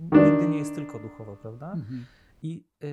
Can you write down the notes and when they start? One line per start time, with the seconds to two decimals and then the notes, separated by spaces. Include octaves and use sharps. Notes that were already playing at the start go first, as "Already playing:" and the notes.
0.12 D#3 D4